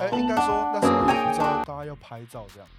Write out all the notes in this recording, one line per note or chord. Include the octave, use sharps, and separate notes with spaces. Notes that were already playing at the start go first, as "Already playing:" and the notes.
B3 A5 F#7
D4 F#5
F#2 A#3 C4 G#4 B4
C#5 G5 G#5 A#5 D#6
D4 F#4